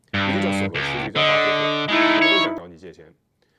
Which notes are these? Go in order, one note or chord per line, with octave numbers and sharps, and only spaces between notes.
G2
C#2
D3 D#5
G#3 A3 D#4 E4
C#5